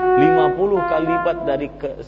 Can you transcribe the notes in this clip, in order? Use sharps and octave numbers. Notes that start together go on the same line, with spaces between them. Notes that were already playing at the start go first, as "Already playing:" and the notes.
Already playing: F#4
F4
F4
E4